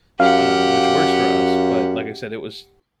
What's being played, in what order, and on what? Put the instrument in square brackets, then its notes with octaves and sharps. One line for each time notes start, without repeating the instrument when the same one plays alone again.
[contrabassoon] F#2 [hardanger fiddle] G4 F#5 [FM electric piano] F5